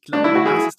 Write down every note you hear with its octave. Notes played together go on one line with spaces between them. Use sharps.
D4
E4
F#4
E4 G#4